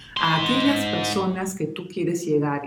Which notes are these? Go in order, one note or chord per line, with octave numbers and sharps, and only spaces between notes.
G#2 C6